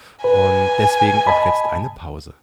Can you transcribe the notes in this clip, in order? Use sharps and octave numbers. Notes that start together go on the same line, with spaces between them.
B4 G#5
D#5 A5 B5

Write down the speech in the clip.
Und deswegen auch jetzt eine Pause.